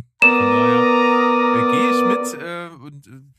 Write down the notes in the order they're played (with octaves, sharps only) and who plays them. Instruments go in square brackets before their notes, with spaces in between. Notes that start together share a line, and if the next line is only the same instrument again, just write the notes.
[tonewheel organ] B3 A#4 D#6 [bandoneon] D5 [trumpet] A#5 [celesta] E7